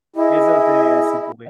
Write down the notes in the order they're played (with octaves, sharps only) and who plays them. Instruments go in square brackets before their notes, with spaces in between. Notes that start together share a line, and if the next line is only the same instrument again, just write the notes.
[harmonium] E4 [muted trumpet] G#4 [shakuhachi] D#5